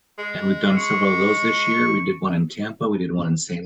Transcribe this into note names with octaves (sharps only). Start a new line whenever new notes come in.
G#3
C#6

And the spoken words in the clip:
And we've done several of those this year. We did one in Tampa, we did one in St.